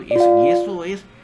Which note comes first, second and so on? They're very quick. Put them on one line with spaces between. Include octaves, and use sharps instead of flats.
D5 F4 F5